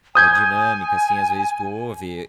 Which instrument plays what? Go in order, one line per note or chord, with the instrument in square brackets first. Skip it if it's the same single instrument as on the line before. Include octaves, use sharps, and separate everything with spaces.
[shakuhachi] G#5 [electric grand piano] D#6 G6 G#6